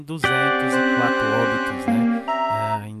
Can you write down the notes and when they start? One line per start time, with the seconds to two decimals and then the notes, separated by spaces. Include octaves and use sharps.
0.24 C4 C#4 G4 D5 F#5
0.73 C5 F#6
1.88 A#3
2.28 E5 A#5